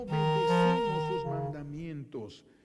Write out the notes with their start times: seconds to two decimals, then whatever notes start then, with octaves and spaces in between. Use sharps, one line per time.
0.10 D#3 A#4
0.48 F3
0.85 D#3
1.23 C#3